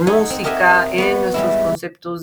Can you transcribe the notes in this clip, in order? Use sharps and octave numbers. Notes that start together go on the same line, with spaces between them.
D#4 F#5 G#5
C4
G4 A#4 D#5 E5 F#5 G#5
B3 F#4 F#5
G3 G#3 E4